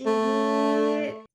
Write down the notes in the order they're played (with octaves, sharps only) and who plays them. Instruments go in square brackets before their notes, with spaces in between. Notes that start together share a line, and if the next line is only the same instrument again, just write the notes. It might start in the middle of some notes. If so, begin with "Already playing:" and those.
[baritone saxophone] A3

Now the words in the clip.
議。